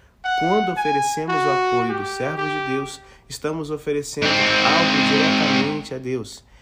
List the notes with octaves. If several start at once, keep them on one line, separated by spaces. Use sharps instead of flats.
F#5
G#5
F#4
G4
G4
G#2 C4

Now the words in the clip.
Quando oferecemos o apoio dos servos de Deus, estamos oferecendo algo diretamente a Deus.